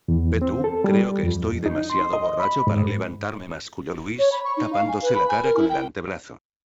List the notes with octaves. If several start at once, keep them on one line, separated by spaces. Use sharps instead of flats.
E2
C4
A4
G3
F2
D#4
C6
D#5
B5
G#2
C#5
B5
C#6
D#4
F5
G#5
B4
B5
G#5
A#4
E4
G5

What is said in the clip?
Ve tú, creo que estoy demasiado borracho para levantarme, masculló Luis, tapándose la cara con el antebrazo.